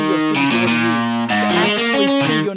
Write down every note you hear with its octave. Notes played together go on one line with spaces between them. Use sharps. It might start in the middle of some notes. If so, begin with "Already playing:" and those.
Already playing: D#3
C#3
A#2
A#2
G#2
F3
G#3
A#3
C#4
C#4
C#3
D#3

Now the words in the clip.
your sin for what it is, to actually see your